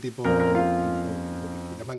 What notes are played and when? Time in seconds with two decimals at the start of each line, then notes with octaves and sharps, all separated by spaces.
0.24 F2 F3 A#3 C#4 A#4 A#5
0.40 A#4 A#5
0.55 F4 F5